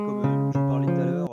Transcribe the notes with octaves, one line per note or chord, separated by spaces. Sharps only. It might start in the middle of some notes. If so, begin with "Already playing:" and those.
Already playing: G#3
C#3
C#3
F3